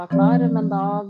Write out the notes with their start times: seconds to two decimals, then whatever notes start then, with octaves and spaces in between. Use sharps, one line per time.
0.10 E3 F3 C4 D5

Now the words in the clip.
var klar, men da,